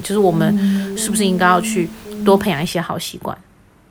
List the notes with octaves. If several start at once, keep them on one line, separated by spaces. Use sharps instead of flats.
G#3
G3
A3
G#3